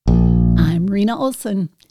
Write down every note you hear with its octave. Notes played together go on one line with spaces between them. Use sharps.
A#1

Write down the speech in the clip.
I'm Rena Olson,